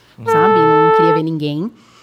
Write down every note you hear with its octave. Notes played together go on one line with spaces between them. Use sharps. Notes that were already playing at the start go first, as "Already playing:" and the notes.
A4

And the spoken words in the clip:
uhum. sabe? Não, não queria ver ninguém.